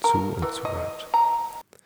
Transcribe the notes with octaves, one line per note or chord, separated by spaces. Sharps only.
A#4
E3
D#5
A#5